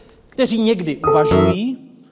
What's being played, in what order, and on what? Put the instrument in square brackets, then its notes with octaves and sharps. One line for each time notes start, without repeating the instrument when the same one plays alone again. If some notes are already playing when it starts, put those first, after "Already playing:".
[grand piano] A4 D#6
[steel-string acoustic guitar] F#2 E5